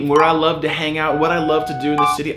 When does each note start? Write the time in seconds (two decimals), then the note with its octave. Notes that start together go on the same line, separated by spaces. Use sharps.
0.16 G#5 C6
1.06 F#5
1.98 G#5 C6 D6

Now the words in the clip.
and where I love to hang out, what I love to do in the city,